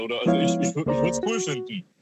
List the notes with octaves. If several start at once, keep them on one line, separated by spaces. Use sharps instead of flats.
F3 G#3 B3 E4 C#5 F5
C#2 A#3 G#4 C5 D5 A#5
F#4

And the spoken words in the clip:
Oder also ich, ich, ich würde es cool finden.